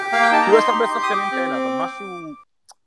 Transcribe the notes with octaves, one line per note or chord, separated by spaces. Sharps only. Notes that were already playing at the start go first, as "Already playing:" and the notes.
Already playing: G4 D6
A#3 F5
G5
D#4 A5
A#5
D#4 C6
G4
G4
D#6
G4 D6
C4
C4